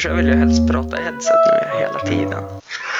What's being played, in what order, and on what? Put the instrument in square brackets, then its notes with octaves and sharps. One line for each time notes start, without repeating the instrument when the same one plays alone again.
[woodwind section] D#2
B4
E5
C#5
G2